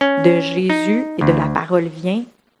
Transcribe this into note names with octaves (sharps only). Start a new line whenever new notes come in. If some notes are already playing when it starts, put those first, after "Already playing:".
C#4
D#4
D2